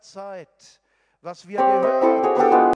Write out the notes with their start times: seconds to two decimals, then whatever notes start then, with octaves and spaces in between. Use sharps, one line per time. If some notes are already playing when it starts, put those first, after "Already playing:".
1.58 C4 G4 C#5 D5
1.83 C5 D#5 E5
2.01 C4 E4 A4 D5
2.23 F#4 G#4 C#5
2.36 B3 D4 G4 A4
2.51 G#3 B3 F4